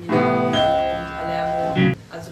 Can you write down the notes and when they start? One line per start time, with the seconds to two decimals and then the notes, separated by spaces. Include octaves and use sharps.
0.09 A2 C3 B3
0.53 C#2 G7
1.76 D2 C#3 F#3